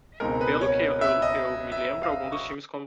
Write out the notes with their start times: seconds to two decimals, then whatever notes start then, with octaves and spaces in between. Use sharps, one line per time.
0.20 C#2 B2 G#3 C4 D#4 A#4
0.41 B4
0.61 C#5
1.01 E5
1.22 D#5
1.72 E5
2.03 F5
2.32 C#6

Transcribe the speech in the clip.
Pelo que eu, eu me lembro, algum dos times